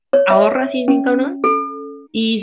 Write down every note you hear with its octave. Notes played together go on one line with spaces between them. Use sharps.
C#5
E5
C#4
A4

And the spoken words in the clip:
ahorra así bien cabrón y